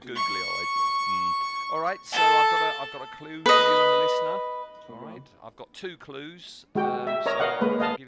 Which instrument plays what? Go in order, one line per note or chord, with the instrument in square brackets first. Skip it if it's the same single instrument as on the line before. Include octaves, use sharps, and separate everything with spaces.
[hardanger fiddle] C#6
A4
[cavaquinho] B4 D#5
[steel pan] G#3 F#4 G4 G5
E5
A#4 C#5 D#5 A#5
A#4 D#5 F5 F#5
G#3 A#3 B4
D#5 F5 A5